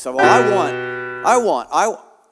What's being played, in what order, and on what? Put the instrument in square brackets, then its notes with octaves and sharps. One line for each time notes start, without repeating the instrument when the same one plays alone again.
[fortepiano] B2 G4